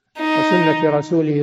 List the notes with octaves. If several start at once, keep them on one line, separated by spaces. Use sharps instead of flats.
D#4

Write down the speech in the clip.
وسنة رسوله